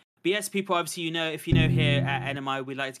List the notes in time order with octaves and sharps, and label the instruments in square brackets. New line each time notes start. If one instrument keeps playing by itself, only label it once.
[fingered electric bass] C3 F3